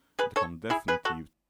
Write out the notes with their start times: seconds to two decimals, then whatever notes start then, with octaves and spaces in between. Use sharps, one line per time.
0.19 G#4 B4
0.36 A4 C#5
0.70 E4 G#4
0.88 G#4 B4
1.05 F#4 A4